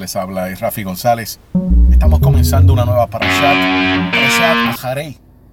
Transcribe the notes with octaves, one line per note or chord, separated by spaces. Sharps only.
F#3
A#1
B1
D#2
C#3
E2
F#2
G#2
F#2
A#2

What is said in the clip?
les habla es Rafi González. Estamos comenzando una nueva Parashat, Parashat Aharei.